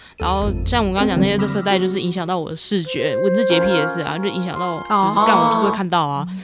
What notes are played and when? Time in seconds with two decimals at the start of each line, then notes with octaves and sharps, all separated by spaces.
0.18 D#2 A4 D#7
0.42 G#1 F2
0.96 C4 G4 A#4 D5
1.16 D3 F#3 G3 A#3
1.39 B5 D6 E6 F6 A#6
1.71 F#4
2.86 C5
3.49 C#4 F4 A#4
4.56 C6
5.18 A2 G#3 B4 C#6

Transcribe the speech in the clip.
然后像我刚刚讲那些垃圾袋，就是影响到我的视觉，文字洁癖也是啊，就影响到，就是干我就是会看到啊，